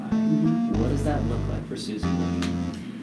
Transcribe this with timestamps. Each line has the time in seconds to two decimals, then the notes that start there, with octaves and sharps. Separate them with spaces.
0.12 A3
0.46 A#3
0.74 G1
2.03 F2